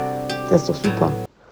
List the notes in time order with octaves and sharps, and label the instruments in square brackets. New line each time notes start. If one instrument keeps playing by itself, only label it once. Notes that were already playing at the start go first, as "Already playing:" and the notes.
Already playing: [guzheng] C3 G3 D4 F#4 A4
G4
A2 F#3 B3